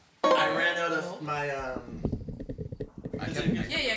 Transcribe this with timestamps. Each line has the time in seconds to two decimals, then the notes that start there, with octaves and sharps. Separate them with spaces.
0.24 F3 C4 D#4 C#5
0.31 C5
0.38 C#5